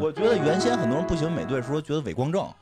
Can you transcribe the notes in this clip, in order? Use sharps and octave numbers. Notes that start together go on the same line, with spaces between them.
A2 G#3 G#4
F#4
E4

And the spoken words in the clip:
我觉得原先很多人不喜欢美队说，觉得伪光正。